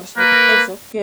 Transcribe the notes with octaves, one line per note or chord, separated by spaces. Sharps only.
A#3 A#4 B4